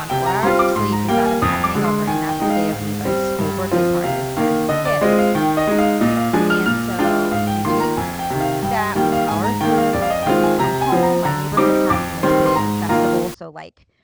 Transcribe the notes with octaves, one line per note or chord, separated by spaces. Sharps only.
C3 G5
A#5
G3 C4 F4 C6
D6
G#2 C6
A#5
G3 A#3 G5
G#5
F2 D#6
D6
D3 G#3
C6
D#3 G#5
G5
G#3 D#4 G5
F5
G#2
G3 C4
G2
F3 C4 F4
C3 F5
D#3 A#3 F5
D3 D#5
D5
G#3 C4 F4 D#5
F5
D#3 G5
D#5
G#3 D#4
F5
A#2 D#5
F5
F3 G#3 D4 G#5
F6
A#2 F6
G#3 D4 F4 G5
G#2 F5
G5
D#3 A#3 F4 C6
A#5
F2 G#5
G5
C3 D#3
F5
G2 G5
G#5
D#3 G3 A#3 G5
F5
G#2 G#5
A#5
D#3 A#3 G5
F5
F2 D5
F5
D#5
G5
D#3 G#3 C4 F4 F5
G#5
C3 A#5
G#5
F3 C4
A#5
D3 A#5
G3 C4 D#4 D6
F2 D6
D#3 G3 C4 C6
C6
G#2 A#5
D#3 A#3 F4 A#5